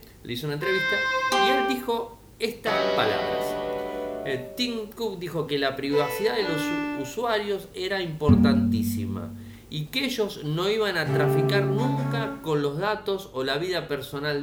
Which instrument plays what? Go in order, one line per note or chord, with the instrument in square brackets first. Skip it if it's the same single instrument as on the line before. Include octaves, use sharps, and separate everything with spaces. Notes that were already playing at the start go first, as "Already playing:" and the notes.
[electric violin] C5
[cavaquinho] G4
[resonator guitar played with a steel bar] F#3 G3 C#4 [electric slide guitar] A3 F#4 [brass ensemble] D4 B4 [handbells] D#5
[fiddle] A4 B4
D4
[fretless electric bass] G2 G3 A3 A#3
[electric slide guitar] C#3 A3 [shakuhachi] G4
[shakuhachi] A5
C#4